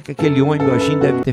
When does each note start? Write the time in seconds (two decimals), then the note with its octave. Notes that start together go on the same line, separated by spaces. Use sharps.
0.19 F#2 A4
0.60 F#2 A4
0.70 B4
0.81 A4
1.01 B2 F#4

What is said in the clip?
que aquele homem baixinho deve ter